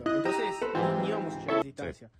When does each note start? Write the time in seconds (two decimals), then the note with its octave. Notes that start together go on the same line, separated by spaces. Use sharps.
0.06 E4 D#5 F#6
0.25 G4 A#5 E6 D#7
0.62 A4 B4 C5
0.75 G#2 E3 C4 F4 G4
1.48 E4 A4 C#5 E5